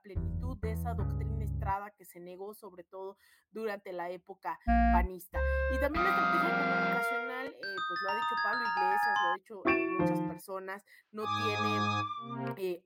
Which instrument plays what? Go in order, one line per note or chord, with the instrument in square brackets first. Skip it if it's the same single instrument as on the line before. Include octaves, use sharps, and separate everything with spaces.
[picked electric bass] F#1 E2
E2
C#2 G2 C#3
[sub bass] A#1 [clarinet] A#3
[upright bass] C#2 F3 [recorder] C5
[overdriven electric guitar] F2 G3 [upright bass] C4 [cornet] F5 [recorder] D#6
[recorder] A#4
[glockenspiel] G6
D#6
A6
A#5
D#6
G#6
F6
A#5
G#5
A6
G#6
C6
[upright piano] E4 F#4 C#6 A6 D7 E7
D#3 F3 C5
[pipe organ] G#2 G#5 D#6 [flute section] D6
[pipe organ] C3 A#3